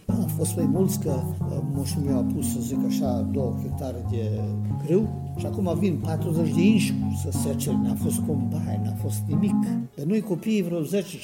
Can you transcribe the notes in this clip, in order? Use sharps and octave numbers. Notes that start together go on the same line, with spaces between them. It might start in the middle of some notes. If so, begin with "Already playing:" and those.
G#2 F#3 A#3
D#3
G#2 F3
G#3 C4
C#3 F3 G#3
F#2 D#3 F#3
C#3 F3
D#3
F#2 F3
D#3 F#3
C3 G#3 C4
F2 A#3 C#4
C#3 G#3 C4
F#2
C#3
F2
G#2
G#2
C#3
F2
G#2 F3
G#2 F3
G#2 D#3
D#3 F#3
G#2 F#3 A#3
G#3 C4
C#3
F#2
C#3 A#3 C#4
F#2 G#3 C4
G#2 F#3 A#3
G#2
G#2
G#2
C3 F3 G#3
G#3 C4
F#3 A#3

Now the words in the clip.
Am fost mai mulți că uh, moșul meu a pus, să zic așa, două hectare de grâu și acum vin 40 de inși să secere. N-a fost combaie, n-a fost nimic. Dar noi copiii, vreo 10-15